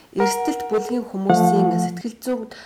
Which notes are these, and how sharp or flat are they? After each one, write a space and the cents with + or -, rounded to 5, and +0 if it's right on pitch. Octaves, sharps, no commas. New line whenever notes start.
A#4 +20 F#5 +0
F3 +0 A3 +0 F#5 -30